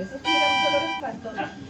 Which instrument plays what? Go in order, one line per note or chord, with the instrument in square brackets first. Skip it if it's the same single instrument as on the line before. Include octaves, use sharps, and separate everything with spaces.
[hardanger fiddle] G5 B5